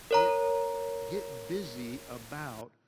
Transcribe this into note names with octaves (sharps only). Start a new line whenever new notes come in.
A#4 C#5 A#5